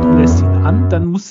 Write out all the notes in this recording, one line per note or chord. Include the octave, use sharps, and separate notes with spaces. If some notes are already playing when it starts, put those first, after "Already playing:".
Already playing: E2
F#2